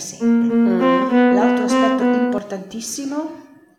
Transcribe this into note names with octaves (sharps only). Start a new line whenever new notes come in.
A#3
A#3
C4
B3
B3
C4
B3